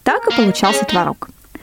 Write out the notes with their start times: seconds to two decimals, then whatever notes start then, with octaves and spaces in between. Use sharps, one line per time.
0.09 G#4
0.18 A#4
0.30 A#3
0.43 A#4 D#5
0.63 D#4 D#5
0.68 C#4 G#4 C#5
0.89 D#4